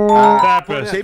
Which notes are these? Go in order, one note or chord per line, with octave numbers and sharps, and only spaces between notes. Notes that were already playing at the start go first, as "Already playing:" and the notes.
Already playing: G#3
A5
A#5
B5